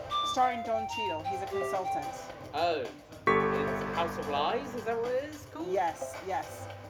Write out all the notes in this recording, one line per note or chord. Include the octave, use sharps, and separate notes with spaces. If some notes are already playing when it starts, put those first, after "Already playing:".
D6
F5
G5
A#5
G5
G4
G5
G1 G4 A4 C#6 B6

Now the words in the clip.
starring Don Cheadle. He's a consultant. Oh. It's House of Lies? Is that what it is called? Yes, yes.